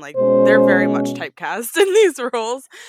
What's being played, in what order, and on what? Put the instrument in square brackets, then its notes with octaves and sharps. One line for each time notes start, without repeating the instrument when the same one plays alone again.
[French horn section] B2 G#3 C#4 C5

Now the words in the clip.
Like they're very much typecast in these roles,